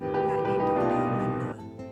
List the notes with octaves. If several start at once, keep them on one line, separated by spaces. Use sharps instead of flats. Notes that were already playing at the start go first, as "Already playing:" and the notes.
Already playing: D#2 D#3 G4 B4
D#2 G4 B4
C2 G4 B4
D#4 G4
B2 D4 F4
D#4 G4
C2